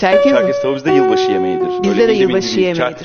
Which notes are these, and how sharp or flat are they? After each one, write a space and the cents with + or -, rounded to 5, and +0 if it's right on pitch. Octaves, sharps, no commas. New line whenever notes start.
C#5 +45
F#4 +20
F#4 -35